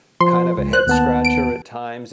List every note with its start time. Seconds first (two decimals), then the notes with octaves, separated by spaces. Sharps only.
0.21 F3 C6
0.58 C#2
0.73 C5 F#6
0.87 D#2 B3 A5
1.25 D7